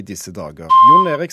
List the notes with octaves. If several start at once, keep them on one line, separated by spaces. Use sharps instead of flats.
C6